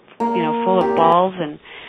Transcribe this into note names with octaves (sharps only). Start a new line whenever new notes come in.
A#3
G4
A#5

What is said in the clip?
you know, full of balls and